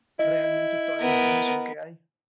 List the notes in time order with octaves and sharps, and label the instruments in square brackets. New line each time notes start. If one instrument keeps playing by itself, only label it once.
[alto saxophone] E4 [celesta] D#5
[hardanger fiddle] B3 A#4